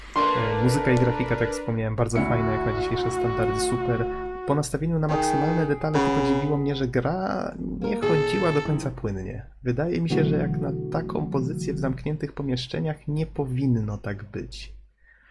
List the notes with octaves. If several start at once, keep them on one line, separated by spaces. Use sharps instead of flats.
A3 A#3 D4 A#4 B4 C6
D2 E4 F#4 C#7
D#3 G#4 G5
C#3 B4 F#5
A#3 A#4
A#2 D#3 G#4 A4
D#3 F3 E4
B2 D3 E3 F#3 A3 F#4